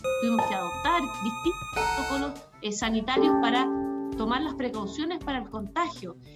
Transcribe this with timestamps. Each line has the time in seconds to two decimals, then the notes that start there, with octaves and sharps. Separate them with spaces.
0.04 C5 D#6
0.38 A5
1.76 A4 F#5 A#5 D#7
3.17 C#4 G4 A4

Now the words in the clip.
Tuvimos que adoptar distintos protocolos eh, sanitarios para tomar las precauciones para el contagio.